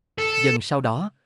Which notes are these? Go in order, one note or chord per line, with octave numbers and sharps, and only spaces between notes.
A4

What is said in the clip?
Dần sau đó,